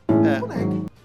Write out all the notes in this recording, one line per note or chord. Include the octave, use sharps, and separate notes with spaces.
A2 E3 G#3 C#4
G#2 D#3 F#3